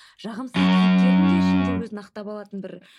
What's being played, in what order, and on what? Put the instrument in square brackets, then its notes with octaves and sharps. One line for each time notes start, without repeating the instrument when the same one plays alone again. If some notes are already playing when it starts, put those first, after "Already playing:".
[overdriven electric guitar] F#2 F#3